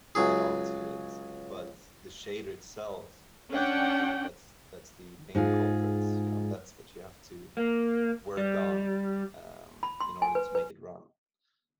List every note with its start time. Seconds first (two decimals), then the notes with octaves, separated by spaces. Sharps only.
0.15 C#2 F#3 G#4
3.53 C#4 D4 F#5 G5
5.35 G#2 D#4 F4 G#4
7.57 A#3
8.37 G3
9.83 B5
10.00 C6
10.22 G#5
10.35 B4
10.55 B4